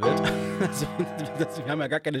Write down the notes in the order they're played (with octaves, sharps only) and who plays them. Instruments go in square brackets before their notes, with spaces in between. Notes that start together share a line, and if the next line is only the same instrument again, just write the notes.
[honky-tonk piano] G#2 E3 G4 C#6